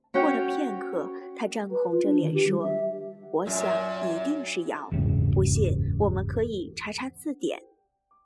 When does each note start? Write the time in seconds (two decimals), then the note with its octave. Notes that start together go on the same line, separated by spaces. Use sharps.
0.14 C#4 F#4 C#5 G5
1.71 B4
1.92 F4
2.05 D4
2.22 D#3
2.34 G4
2.48 G3
2.62 E5
3.46 F#2 A#2
4.91 F#1 E2 G#2 C#3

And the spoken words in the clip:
过了片刻，他涨红着脸说：“我想一定是尧。不信，我们可以查查字典。”